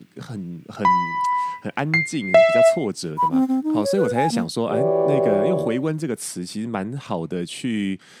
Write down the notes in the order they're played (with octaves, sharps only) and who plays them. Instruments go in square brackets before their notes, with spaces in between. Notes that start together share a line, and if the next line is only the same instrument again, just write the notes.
[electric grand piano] B5
C7
E5
[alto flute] B5
C4
C4
D#4
C#5
B4
G#5
A#3
[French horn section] E3 E4 F#4 G4 C#5 D5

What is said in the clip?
很很很安静，比较挫折的嘛？好，所以我才在想说，哎，那个用回温这个词，其实蛮好的去，